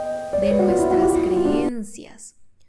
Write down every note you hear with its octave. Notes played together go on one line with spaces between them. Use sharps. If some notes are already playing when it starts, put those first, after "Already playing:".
Already playing: D#5 G5
D5
C#5
B4
F#4
F4
E4
F#4
G4
F#4
F4
D4